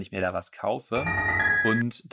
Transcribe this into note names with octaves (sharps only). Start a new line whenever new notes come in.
D7
A#6
A#6
B6
G#6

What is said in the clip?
ich mir da was kaufe und